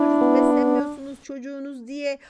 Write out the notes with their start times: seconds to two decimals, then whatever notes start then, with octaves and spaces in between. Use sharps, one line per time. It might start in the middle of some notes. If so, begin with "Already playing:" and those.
Already playing: D4 E4
0.21 B3